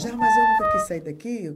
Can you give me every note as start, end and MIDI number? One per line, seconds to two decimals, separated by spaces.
0.21 0.58 81
0.60 0.82 75